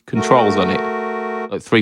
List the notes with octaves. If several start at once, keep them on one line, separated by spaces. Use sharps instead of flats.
A3 F#4 A#4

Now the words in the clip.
controls on it, like three